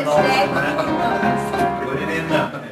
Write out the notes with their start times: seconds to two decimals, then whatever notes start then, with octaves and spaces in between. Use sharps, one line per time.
0.16 C#2 C#3 F3 G#3 G4
0.51 C#2 C#3 F3 G#3
0.87 C#2 C#3 F3 G#3 D#4
0.98 F4
1.10 G4
1.22 C#2 C#3 F3 G#3 F4
1.53 G4
1.58 D#2 C#3 G3 F4
1.93 D#2 C#3 G3
2.29 C#3 G3 D#4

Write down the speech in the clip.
of dollars in that. of months. Put it in the,